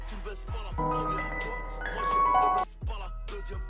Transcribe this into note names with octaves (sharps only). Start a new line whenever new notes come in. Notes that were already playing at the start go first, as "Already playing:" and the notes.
D#3 B3 D#4 B5
D#6
D#6
B6
B6
F#6
G#6
C#6
C#6
B5
F#5
G#5